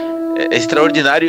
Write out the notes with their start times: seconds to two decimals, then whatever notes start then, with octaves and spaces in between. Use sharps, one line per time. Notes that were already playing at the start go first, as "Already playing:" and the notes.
Already playing: E4
0.78 D4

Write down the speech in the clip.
é, extraordinário.